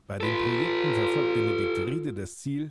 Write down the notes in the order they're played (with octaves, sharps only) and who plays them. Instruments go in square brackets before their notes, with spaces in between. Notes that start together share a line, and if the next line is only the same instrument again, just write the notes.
[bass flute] F4 [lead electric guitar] A4 B4